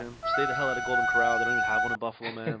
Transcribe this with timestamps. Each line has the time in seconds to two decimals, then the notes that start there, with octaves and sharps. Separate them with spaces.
0.24 E5
0.34 F#5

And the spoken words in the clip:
for him. Stay the hell out of Golden Corral. They don't even have one in Buffalo, man.